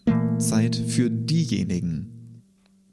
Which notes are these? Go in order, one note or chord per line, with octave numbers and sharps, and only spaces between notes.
A#2 E3 A3 A#3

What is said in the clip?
Zeit für diejenigen